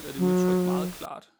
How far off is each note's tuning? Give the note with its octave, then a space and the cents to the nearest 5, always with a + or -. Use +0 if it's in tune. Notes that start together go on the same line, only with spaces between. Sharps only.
F#3 -30